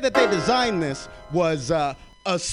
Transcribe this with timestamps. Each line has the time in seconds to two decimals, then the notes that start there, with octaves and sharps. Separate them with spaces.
0.15 D#4 F4 G4 G#4 C5 E5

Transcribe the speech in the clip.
that they designed this was uh, a